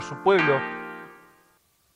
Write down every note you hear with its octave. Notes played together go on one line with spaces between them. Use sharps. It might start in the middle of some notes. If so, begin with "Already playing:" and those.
Already playing: F3 A3 D4
F3 A#3 D#4 G4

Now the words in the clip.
su pueblo,